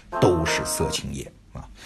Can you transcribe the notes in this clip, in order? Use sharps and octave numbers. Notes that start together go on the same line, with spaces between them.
F3 A3 C4 C5
A#3 D#4 A#4
A#3 A#4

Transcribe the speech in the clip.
都是色情业啊！